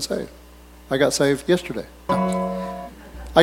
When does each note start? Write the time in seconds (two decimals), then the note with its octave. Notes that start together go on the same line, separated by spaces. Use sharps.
2.09 F#3 A#3 C#5 E5 B5